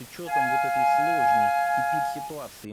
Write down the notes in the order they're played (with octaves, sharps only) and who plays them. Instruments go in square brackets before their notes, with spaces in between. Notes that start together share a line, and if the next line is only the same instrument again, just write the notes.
[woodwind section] F5 G#5